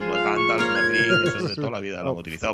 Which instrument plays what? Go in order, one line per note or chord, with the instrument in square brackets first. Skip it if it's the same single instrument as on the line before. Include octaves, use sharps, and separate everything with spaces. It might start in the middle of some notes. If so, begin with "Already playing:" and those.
Already playing: [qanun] F3 G#3 F4 G#4
[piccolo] F5
C#6
[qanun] A#3 F4 A#4 C#5 [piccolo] F6
[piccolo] F6
G#6
G#6
F6
[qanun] C#5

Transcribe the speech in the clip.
Gandalf, Merlín, eso de toda la vida lo han utilizado.